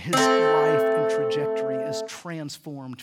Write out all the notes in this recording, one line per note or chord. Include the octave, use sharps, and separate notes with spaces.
A3 C4